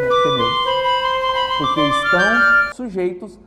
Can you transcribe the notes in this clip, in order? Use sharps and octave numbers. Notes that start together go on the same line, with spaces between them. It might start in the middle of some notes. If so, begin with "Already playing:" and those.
Already playing: B4
D6
C6
C5 B5
B5
C6
C6
B5
C6
D6
D5 C6
D6
F6
G6
F6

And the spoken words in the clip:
temê-los. Porque estão sujeitos